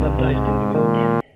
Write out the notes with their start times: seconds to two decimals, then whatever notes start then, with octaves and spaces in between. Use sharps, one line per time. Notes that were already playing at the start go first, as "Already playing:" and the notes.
Already playing: C2 G2 D#3
0.19 C3
0.33 G#2
0.47 G#3
0.74 A#2 D#3